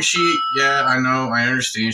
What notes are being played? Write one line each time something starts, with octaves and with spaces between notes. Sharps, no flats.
E6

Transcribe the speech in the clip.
She, yeah, I know, I understand.